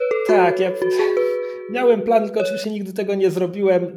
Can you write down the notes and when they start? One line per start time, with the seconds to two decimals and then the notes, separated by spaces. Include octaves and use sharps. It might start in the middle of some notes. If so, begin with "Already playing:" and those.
Already playing: B4 C#5
0.11 A4
0.29 F#4
0.82 F#4
0.99 G#4
1.17 B4
2.40 C#5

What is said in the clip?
tak, ja miałem plan, tylko oczywiście nigdy tego nie zrobiłem.